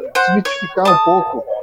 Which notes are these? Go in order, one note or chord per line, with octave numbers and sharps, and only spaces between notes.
C5 F#5
C#5
A5 D#6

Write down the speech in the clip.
desmitificar um pouco